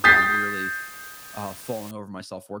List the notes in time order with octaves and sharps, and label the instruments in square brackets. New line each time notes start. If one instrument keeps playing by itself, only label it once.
[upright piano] D#6 G6 A6 B6 C7